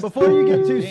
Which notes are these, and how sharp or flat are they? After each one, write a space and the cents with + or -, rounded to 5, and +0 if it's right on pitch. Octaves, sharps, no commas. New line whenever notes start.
G4 -40